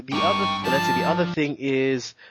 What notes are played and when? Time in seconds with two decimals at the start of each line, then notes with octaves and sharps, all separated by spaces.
0.12 G#1 G2 G5 A#5 C#6 D6
0.64 F3 D4 A5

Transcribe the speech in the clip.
The other, th- let's see. The other thing is,